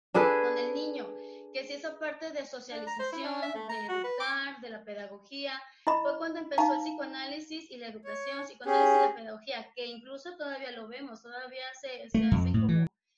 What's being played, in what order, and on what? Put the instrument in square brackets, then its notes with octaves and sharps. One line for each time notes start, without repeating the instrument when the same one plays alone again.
[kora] D4 G#4 A4 B4
[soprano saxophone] D4
A#5
C5
E4
D4
E5
A3
A#5
F#4
B4
D6
[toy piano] E4 D#5 B5
D#4 F5 A5 A#5
[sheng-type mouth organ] C#5
C#4 G4 G#4
[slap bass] A3
F2
A2
E3